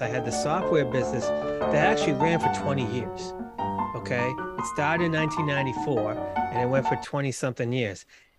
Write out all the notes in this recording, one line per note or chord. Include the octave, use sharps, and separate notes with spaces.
D3 D#5 G5
D#5 G5
D2
D5 F#5
D2 D5
D3 C5 D#5
D2
C5
D2
D2 D5
D3 D5
D2 C5 D#5
D3 D5 F#5
G3 D#5 G5
D2 A5
G5
G2 F#5 A5
G2
G2
F#3
F#3
A#3
G2 G5 A#5
A#3 A5 C6
G2
D#3 A#5 D6
F#3 D6 F#6
A#3 C6 D#6
F#2 A#5 D6
D#3 C6 D#6
A#3 A#5 D6
D6
F#2 A5 C6
D#3 G5 A#5
D#3 F#5 A5
F#3 D#5 G5
F#2 D5 F#5
A#3 F#5 A5
F#2 F#5 A5
A#3
F#5 A5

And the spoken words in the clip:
I had the software business that actually ran for 20 years. Okay. It started in 1994 and it went for 20 something years.